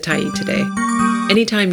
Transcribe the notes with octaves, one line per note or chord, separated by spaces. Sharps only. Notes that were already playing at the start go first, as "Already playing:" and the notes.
G3 D6
G3
G3
A#3 C#6
D6
G3 D#6